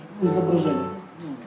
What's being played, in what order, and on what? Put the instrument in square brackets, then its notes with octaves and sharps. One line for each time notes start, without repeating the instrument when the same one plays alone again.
[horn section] G2 F#3 A4
A4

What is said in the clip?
изображение. Ну,